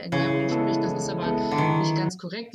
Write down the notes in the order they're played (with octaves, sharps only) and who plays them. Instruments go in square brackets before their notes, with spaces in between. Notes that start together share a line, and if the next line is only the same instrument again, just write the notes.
[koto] C#3 [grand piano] E3
[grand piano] G#3 B3 E4 A4
E3
G#3 B3 E4 A4
[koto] D3
[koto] D#3 [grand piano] E3